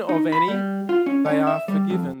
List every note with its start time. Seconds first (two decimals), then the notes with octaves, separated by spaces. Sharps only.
0.09 D#4
0.32 B5
0.48 G3
0.89 F4
1.06 C#4
1.26 C#4
1.47 E5
1.68 G3
1.90 F2